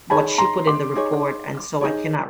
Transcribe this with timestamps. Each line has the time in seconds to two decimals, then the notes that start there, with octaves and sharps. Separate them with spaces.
0.10 D#4 G#4 C#5 A5 B5
0.38 A#5 C6
0.67 C6 D6
0.95 D#4 G#4 C#5
1.81 D#4 G#4 C#5